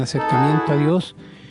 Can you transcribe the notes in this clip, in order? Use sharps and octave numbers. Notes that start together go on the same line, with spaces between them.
D#4 A4
F#4 G#4
E4 F#4 G#4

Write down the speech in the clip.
acercamiento a Dios